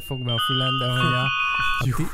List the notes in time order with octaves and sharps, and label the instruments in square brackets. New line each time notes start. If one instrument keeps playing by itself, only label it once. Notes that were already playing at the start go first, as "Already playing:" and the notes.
Already playing: [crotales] F7
G7
D#6 F#6 F#7
F#7
F7
F#7
C#6 F#6 F7
D#7
D#7
C#6
F#6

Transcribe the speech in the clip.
fog be a füled, de hogy a, a